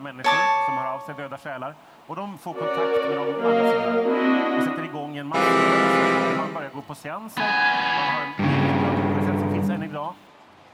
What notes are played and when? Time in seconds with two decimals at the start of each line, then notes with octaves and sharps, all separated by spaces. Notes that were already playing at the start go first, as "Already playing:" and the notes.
0.24 C#5 A5 D6
2.54 C#4 F#4 A#4 D5
3.38 F#3 A#3 A#4 D#5 F5
4.05 C4 D4 E4 F#4 D#5
5.34 C3 E3 F3 G3 G#3 A#3
7.38 B3 G#5
8.39 G2 C#3